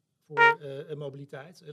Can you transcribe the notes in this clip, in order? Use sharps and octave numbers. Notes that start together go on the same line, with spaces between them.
A#4